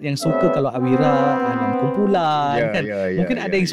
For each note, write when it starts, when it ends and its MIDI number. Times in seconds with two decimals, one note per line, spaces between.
0.22 0.57 43
0.22 0.57 57
0.22 0.57 59
0.22 0.57 60
0.22 0.57 73
0.22 0.57 76
0.75 2.26 59
0.75 2.26 60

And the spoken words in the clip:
yang suka Kalau Awira dalam kumpulan Ya, kan ya, ya, Mungkin ya, ada yang ya.